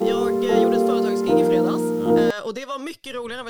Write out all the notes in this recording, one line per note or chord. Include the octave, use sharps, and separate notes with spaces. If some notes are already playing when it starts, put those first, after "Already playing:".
Already playing: G3 A#3 F4 A4
G3 A#3 F4 A4
F3 A#3 D#4 A#4
F3 A#3 D#4 A#4